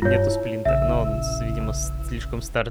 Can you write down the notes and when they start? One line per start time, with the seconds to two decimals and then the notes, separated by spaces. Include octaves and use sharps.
0.02 G2 F4 C#5
0.27 E4
0.65 A#1 C#3 E5 E6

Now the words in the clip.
нету Сплинтер, но он, видимо, слишком стар